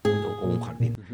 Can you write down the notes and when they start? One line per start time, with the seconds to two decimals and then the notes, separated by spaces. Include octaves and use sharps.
0.05 G#2 G#4
0.44 A#2
0.80 A#2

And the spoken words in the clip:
o, un jardín.